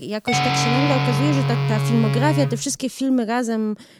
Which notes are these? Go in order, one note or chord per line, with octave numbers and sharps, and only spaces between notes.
C#3 F#5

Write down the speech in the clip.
I jakoś tak się nagle okazuje, że ta, ta filmografia, te wszystkie filmy razem